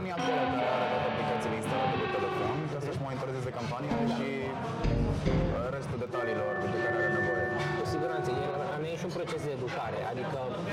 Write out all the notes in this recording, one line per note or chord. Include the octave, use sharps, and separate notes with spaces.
C4 B4 F#5
A3 A4 D5 D#5 F#5
C3 E3 A3 B3 G4
F#4 G4
A#3
F#1 D#2 A#2
F#1 D#2 C3 F3
F4 F#4 D5